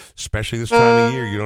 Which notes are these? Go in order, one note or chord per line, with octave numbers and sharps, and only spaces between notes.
A#3